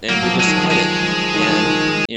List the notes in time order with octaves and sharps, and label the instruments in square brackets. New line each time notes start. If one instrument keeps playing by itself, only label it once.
[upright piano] F#3 [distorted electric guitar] A#3
[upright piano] F3
F#3
[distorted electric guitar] G#3
[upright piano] D#3
F3
[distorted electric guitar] G#3
[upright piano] F3
D#3
F3
D#3
D#3